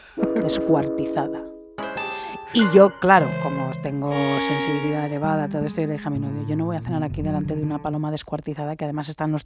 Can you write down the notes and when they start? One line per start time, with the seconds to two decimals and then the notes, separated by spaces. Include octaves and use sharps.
0.17 C#4 E4 G#4 B4 D#5
1.78 G#3 C#4 E4 C5 F#6
1.97 G4 G#4 A5
2.59 C#4 A#4 D5 C6 F#6
3.17 C#3 E3 G#3 C5
4.08 C#4 A#4
5.24 G3
5.61 G#3
6.15 A2
6.87 B2
7.10 F#1
7.23 F#3
7.45 D3
7.63 D3